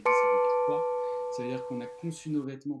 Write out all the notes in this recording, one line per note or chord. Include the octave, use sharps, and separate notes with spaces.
B4 A5 C6 D6 C#7 D7